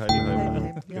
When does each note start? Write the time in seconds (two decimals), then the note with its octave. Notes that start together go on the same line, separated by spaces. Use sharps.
0.09 D2 A2 G5